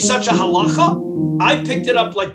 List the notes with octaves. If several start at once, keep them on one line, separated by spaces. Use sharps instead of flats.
G#3
F3
D#3
F3
D#3
D#3
F3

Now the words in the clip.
such a halacha, I picked it up like